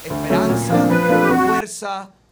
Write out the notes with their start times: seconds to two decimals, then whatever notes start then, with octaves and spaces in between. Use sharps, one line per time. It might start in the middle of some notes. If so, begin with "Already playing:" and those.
0.10 D2
0.30 C#3 F#3 A3 C#4
0.50 A#2
0.69 F3 A#3 D4
0.89 F3 B4
1.09 A#3 D4 F4 A4
1.22 G4
1.29 F2 F#4